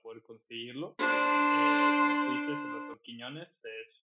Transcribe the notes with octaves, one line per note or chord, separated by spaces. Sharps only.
D4 C5